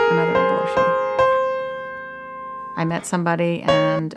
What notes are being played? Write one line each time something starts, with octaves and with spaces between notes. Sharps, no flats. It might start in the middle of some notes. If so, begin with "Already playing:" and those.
Already playing: G#4 A#4
C5
C5
C5
C#5